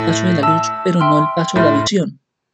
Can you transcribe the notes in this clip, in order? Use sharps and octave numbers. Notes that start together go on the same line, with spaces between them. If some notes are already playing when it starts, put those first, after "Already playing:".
Already playing: A2 E5 A5 E6
E5 A5 E6
E5 G5 C6 F6
A2 E5 G5 C6 F6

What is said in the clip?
paso de la luz, pero no el paso de la visión.